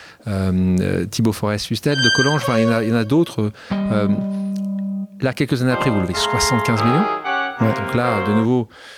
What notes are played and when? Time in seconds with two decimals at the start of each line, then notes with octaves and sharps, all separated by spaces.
1.94 G6
2.41 C#5
3.71 G3 D#5
5.71 F3 G3 D#4 C5
6.14 A3 G#4 F5 A#5 C6
6.76 D#3 F#3 E4 G4 G#4
7.25 C#4 G4 F#5
7.59 C3 A#3
8.03 F#3 A#3 A#4 C5